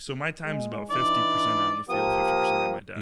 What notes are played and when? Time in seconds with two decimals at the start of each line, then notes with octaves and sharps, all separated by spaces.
0.46 G#3
0.91 E3 D4 D#4 D5
1.90 F3 A#3 G4 D#6